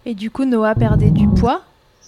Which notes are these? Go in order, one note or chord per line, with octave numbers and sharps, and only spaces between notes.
A#2 C#3
A#1 G2 D#3
A2 D#3 F3
D2 G3 G#3
D1 C#2 F#3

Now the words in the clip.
Et du coup, Noah perdait du poids?